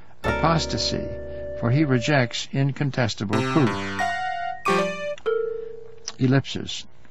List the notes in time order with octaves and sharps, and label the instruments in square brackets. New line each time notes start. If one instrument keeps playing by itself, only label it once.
[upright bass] C#2 [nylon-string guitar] B2 C#4 E4 [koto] A4 A#4 [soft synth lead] D5
[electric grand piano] C3
G2
F5 F#5 A#6
F3 G3 G4 C#6 D6 D#7
D5
[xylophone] A4 A#4